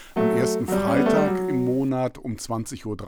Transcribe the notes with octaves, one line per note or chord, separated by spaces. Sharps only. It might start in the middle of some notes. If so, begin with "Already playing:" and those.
F#3 A3
F#3
G3
C#4
B3
A3
G3
F#3